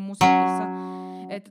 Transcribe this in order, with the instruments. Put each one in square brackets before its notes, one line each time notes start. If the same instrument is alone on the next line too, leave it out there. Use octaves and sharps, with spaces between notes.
[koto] F#3 C#4